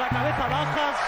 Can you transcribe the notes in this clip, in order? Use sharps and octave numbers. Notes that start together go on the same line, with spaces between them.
F#2 B2 B3
D3